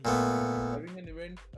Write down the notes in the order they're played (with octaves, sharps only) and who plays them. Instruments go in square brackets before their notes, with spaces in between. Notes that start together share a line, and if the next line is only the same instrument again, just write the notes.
[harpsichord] A#2 A3 B3